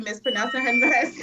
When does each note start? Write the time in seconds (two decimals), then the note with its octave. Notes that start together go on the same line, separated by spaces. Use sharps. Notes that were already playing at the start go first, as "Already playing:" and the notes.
0.25 F#7
0.36 E6
0.47 A#6
0.58 D7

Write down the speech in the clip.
mispronouncing her last